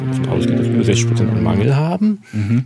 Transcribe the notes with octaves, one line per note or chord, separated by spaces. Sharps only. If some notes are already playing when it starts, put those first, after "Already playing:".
Already playing: C3
A#2
A#2
A#2
A2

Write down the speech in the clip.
Wenn man davon ausgeht, dass über 60 Prozent einen Mangel haben, mhm.